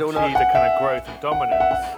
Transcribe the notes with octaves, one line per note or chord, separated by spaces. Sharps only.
G#5
F#5
E5
F#5
E5
F#5
F#5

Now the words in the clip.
do not. achieved a kind of growth and dominance